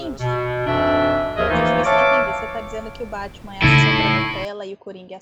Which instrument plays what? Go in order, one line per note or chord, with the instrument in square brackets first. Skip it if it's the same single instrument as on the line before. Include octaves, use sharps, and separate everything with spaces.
[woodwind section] B2
F2 G#2 B2 E3 D4 E5
D#2 F3 G#4 A#4 D#5 E5
E3 F3 A3 A#3 D#4 F4
C#5 E5 F5 A5 D6
[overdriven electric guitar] A2 E4 [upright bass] C#3 D#4